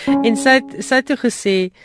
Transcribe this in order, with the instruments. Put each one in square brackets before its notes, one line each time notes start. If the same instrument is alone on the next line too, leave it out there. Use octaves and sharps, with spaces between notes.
[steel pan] C#4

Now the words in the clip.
En sy sy het toe gesê